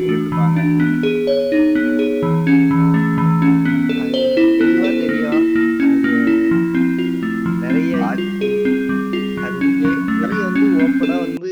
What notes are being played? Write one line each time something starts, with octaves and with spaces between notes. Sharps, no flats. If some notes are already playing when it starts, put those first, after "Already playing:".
Already playing: E3 D4 F#4
A3
E3
D4
B3
G#4
C#5
D#4
B3
G#4
E3
C#4
E3
A3
E3
C#4
B3
A4
C5
E4
B3
A4
A#3
E4
A#3
C#4
A#3
E4
F3
C4
F4
A3
F3
C4
G3
F4
G#4
C4
G3
F4
F#3
C#4
F#3
A3
F#3
C#4
C4
A4